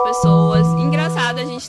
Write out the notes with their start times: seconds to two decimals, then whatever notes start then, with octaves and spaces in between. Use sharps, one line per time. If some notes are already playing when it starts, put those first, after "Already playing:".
Already playing: B4 F#5 B5 D6
0.23 E3
0.54 E3